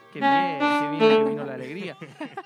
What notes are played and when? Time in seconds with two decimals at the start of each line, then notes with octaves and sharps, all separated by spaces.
0.22 C#4
0.60 D4
1.00 A3